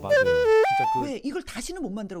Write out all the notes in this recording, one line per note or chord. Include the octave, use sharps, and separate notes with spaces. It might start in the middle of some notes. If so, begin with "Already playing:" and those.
D5
C5
B4
A4
G5
A5